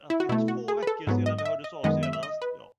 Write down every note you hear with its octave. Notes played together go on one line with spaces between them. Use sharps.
E4
F#4
B2 A3 E4
F#4
G#4
B4
A4
G#2 F#3 B3
D#5
D#5
E5
D#5
F#2 D#3 G#3 B3 D#5
E5
E5
D#5
B4